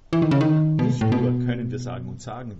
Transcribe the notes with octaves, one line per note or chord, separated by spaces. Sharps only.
E3
D#3
C#3
D#3
B2
A2
B2